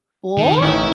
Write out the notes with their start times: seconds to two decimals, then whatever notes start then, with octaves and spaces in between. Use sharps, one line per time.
0.38 D#3
0.62 A1 D#3 C#4 E4